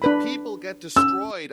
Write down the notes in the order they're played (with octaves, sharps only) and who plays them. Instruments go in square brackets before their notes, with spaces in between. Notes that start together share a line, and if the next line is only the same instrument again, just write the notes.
[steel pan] D4 B4 B5
[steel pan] C#4 [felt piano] E6